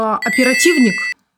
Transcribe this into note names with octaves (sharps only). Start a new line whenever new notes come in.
B6
C7
E7
B6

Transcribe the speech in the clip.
оперативник,